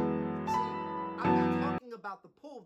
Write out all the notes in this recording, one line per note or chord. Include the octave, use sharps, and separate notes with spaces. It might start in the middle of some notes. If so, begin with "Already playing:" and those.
Already playing: F#2 E3 G#3 B3 A5
A5
B5
F#2 E3 B3 A5